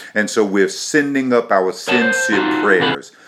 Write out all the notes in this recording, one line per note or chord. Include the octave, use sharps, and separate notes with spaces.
A#4 C#5 D#5 F#5 A5
C5
D#4 F4 F#4 A4
C3 E3 F4 G#4 F#5 B5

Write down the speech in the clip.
And so we're sending up our sincere prayers